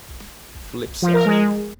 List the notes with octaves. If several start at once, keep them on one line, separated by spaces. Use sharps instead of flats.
F3
A#4
G#3